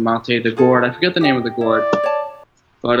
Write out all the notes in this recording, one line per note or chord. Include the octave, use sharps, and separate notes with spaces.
F4 G#4 A4
G4 D#5 G5
E4 D5
C#5 A5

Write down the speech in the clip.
mate, the gourd. I forget the name of the gourd, but